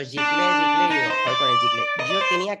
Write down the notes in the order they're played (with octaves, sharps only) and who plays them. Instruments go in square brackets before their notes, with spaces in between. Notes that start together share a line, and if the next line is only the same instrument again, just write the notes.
[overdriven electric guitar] D4
D#4
C5
D5
D#5
D5
C5